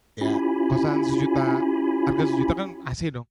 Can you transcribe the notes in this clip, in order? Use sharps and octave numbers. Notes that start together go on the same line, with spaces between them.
C#4 E4 F4 G4 G#5 B5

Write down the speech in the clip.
Ya. Kosan sejuta, harga sejuta kan AC dong.